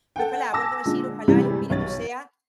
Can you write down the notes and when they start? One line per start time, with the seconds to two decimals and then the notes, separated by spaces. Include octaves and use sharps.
0.16 A4 F#5 G5
0.52 G#5 A5 D6 E6 A#6
0.85 A#2 D3 G#3
1.28 A2 C3 E3 G3 G#3
1.70 B1 C#5 A6